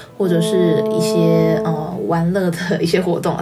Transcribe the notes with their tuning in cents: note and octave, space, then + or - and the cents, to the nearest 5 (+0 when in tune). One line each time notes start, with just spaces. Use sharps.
A3 -20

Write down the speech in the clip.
或者是一些呃玩乐的一些活动。